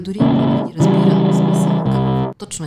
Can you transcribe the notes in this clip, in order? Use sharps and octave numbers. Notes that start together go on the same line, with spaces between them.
E1 A1 C#3 A#3
C#3 E3 F#3 G3
C2